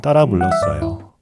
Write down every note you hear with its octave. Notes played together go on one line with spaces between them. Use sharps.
E3 G3
F#5
E5
G2 D5
E4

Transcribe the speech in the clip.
따라 불렀어요.